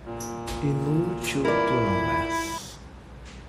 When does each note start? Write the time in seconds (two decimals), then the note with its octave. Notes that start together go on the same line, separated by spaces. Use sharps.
0.05 A#2
1.45 E4 A#4 D5